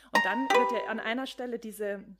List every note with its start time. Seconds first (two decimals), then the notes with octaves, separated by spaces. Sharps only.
0.15 A#5
0.50 G4 B4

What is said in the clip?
Und dann wird ja an einer Stelle diese,